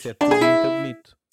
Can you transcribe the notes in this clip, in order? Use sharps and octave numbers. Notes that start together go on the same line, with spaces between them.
D4
G#4
E4